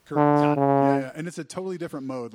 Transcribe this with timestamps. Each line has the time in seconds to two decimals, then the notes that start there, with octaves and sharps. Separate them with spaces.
0.16 D3
0.56 C#3